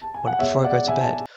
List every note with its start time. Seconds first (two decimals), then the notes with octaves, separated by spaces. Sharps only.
0.01 A5
0.14 G#5
0.27 F#5
0.39 B2 G#3 C#5 E5
0.64 D5 F#5
0.88 E5 G#5
1.01 A5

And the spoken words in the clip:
when before I go to bed.